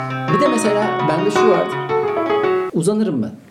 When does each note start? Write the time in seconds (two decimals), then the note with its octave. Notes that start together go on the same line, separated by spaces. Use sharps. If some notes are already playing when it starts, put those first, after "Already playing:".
Already playing: C3
0.10 C4
0.28 F#3
0.46 D#4
0.64 C3
0.82 F#4
0.99 C#3
1.18 D#4
1.35 G#3 F#4
1.54 F#4
1.72 C#3
1.89 F#4 A4
2.03 G#4
2.08 A2
2.17 E4
2.26 C#4 G#4
2.43 F#3 F#4